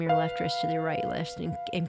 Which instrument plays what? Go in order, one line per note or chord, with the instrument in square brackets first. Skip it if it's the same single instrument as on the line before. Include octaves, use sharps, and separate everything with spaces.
[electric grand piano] B4 F5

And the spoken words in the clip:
your left wrist to the right wrist and, and